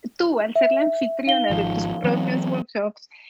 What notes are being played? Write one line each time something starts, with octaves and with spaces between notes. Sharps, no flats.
E5
D#4 F5 G7
G#1 F3
E3 F#3 C4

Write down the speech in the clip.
tú, al ser la anfitriona de tus propios workshops,